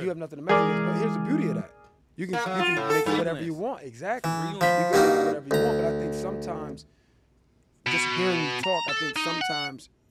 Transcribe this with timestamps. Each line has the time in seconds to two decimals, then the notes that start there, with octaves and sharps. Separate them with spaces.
0.49 E3 G#3 G#4 A#4 D5
2.33 A#3
2.46 F#3
2.59 F4
2.77 A2
2.90 A4
3.06 G2
4.24 E3
4.61 F3 B5
4.93 G2 G3 A#3 D#4 F#4
5.51 D2 A#5
7.86 B2
8.64 A#5
8.89 A4
9.16 D#4
9.41 F#5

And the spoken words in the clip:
You have nothing to measure it against. But here's the beauty of that. You can you can make it whatever you want. Exactly. Freelance. You can make it whatever you want. But I think sometimes just hearing you talk, I think sometimes